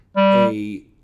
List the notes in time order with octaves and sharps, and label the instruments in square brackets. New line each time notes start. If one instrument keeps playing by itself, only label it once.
[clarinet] G3